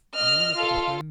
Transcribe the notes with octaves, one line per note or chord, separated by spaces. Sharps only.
D#5 F6
F4 A4